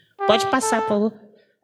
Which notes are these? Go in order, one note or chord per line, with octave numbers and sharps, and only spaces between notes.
G4
A4